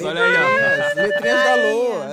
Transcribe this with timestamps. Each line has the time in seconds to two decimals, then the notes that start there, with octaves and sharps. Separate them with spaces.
0.17 A#4
0.30 B4
0.44 C5
0.56 C#5
0.76 D5
0.96 D5
1.09 D5
1.22 D5